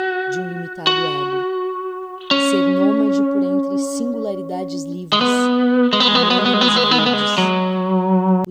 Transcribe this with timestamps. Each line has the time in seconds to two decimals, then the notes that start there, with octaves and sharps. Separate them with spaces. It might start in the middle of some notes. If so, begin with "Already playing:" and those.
Already playing: F#4
0.87 F#4
2.31 C#4
5.13 G#3
5.21 B3
5.93 G#3
6.00 B3
6.08 G#3
6.15 B3
6.23 G#3
6.30 B3
6.38 G#3
6.46 B3
6.54 G#3
6.61 B3
6.68 G#3
6.76 B3
6.84 G#3
6.91 B3
6.98 G#3
7.06 B3
7.13 G#3
7.38 F#3